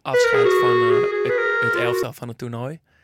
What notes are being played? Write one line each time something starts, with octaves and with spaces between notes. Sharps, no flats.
B4
A#4
G#4
F#4
G#4
G#4
B4
A#4
F4
F#4